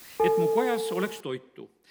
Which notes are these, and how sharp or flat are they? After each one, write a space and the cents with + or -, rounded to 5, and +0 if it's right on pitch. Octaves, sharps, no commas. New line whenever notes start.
A4 +25 G#5 +30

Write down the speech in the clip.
et mu kojas oleks toitu